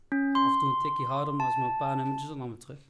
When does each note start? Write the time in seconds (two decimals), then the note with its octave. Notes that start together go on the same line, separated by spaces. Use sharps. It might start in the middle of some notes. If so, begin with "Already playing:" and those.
0.12 C#4
0.35 C6
1.40 A5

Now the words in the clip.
Af en toe een tikje harder, maar als maar een paar nummertjes en dan weer terug.